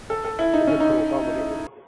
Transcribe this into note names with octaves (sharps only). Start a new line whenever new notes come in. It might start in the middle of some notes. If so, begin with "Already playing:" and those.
A4
A4
E4
D#4
C#4
D#4